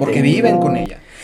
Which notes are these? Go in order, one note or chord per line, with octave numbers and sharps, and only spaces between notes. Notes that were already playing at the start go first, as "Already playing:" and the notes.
Already playing: B2 G#3 B3 C#4
B2 G#3 B3
F3 F4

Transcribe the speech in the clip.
porque viven con ella.